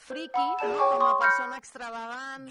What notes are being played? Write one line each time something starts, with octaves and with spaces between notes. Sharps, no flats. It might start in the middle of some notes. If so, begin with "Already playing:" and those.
C5
F#5 B5 E6
G#4 D5 A5 E7
C#5 G5 G#5 C#6 D6
G5 C6 C#6 D#6
B5 F6 G6 A#6 C#7